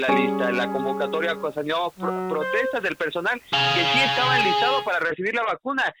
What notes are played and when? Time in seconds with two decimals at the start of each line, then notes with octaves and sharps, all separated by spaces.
0.08 G3 C#4 G#4 C#5 G#5 C#6
1.99 F#3
2.39 C5
3.53 G#4 F5